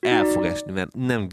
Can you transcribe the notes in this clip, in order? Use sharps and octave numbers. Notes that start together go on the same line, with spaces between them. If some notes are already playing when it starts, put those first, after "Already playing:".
F#4
D#4
D5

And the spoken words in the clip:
el fog esni, mert nem,